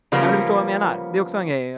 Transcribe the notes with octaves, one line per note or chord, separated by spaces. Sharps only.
C#3 F3 G3 A#3 B3 C#4